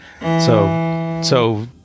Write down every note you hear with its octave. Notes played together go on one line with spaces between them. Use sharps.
E3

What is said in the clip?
So, so